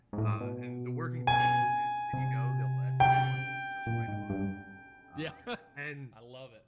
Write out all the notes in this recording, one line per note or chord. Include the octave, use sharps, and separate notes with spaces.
G#2
A2
B2
G#5
C3
G5
A#2
G#2
G2